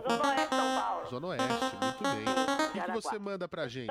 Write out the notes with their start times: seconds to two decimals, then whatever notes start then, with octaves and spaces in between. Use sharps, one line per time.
0.09 A#3
0.23 C#4
0.37 D#4
0.52 C4
1.39 C4
1.50 A#3
1.62 C4
1.82 C4
2.04 C#4
2.26 C4
2.37 C4
2.48 C#4
2.59 D#4